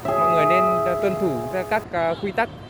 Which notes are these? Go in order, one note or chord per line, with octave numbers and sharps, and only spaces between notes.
G#4 E5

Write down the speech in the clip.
mọi người nên ờ, tuân thủ các ờ, quy tắc